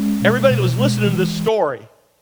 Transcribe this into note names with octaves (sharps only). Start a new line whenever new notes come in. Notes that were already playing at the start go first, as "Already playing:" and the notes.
Already playing: G#3 C#4
B2
B2
G#3
E3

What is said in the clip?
everybody that was listening to this story,